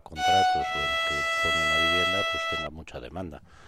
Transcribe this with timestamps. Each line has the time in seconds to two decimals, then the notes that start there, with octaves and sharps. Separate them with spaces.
0.18 F#5
0.64 E5